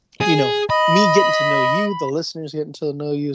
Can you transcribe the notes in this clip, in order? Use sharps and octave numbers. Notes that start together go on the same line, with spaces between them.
G#4
D#5 B5